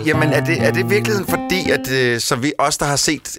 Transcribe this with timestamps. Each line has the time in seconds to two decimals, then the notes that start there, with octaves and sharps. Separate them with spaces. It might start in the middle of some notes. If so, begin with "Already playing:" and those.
0.13 C3
0.59 A#2
1.28 C4
1.65 C4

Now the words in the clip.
Jamen, er det, er det virkeligheden fordi, at øh, så vi os, der har set